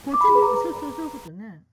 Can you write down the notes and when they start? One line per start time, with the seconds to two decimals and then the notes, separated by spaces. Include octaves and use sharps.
0.14 D6
0.21 B5
0.28 G#4
0.35 B4
0.43 A#5